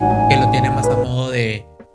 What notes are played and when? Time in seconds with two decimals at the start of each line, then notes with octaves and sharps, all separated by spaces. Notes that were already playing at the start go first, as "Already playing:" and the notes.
Already playing: A1 G#2 F#3 F#5 G#5
0.10 G#5
0.84 B4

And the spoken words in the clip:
que lo tiene más a modo de,